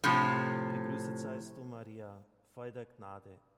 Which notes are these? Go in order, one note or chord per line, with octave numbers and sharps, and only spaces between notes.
A2 C3 F3